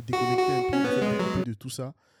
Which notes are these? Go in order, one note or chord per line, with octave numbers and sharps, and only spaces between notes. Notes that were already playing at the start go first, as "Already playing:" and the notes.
F#4
F#4
C#4
B3
G#3
F#3